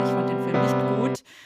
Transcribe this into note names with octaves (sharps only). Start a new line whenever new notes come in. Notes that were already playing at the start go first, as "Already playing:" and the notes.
Already playing: C3 G3 B3
C3 G3 B3